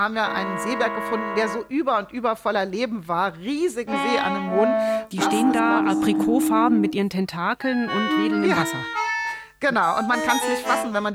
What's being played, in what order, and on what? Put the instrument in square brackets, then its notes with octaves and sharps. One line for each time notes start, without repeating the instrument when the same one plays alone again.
[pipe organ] G#3 E4 A#4 C#5
[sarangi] C#4
A3
[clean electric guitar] G#2 C#3 G#3 G5
[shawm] G#5
[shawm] F#4 [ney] C5
[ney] D#4
[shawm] F5
[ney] E4 [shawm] A#4
[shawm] A4 [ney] A#5
[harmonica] G5
D#4 A#4
A#4 G#5 A#5
B3 G#4 A5
A3 C4 E4
G#3